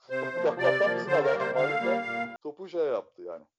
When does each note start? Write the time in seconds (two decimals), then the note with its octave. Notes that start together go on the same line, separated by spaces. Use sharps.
0.10 C3 C5
0.34 F3 A#3
0.58 C3 D5
0.83 F3 A#3
1.07 D3 C5
1.23 A#4
1.32 G3 A#3
1.39 C5
1.56 D3 F5
1.80 G3 A#3
2.05 A#2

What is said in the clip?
Orada Allah'tan bizim adam vardı da topu şey yaptı yani.